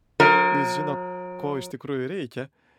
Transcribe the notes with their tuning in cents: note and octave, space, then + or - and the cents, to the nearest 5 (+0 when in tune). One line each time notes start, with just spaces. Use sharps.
F#3 -45 A#4 +0